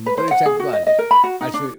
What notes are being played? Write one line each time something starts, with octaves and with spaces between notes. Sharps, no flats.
B4
C5
F#5
G#4
F#4
D#5
D#5
A#4
B5
F#4
D#4
D4